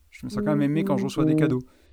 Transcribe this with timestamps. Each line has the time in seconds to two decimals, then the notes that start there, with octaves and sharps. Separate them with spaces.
0.32 G#3
0.74 G3
1.17 D#3